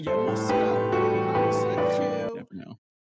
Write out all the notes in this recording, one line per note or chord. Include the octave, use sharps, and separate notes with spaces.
G3 A4 C5
A2
A2 G4 B4
A2
G3 F#4 A4
E3
A2 G4 B4
E3
G3 B4 D5
D4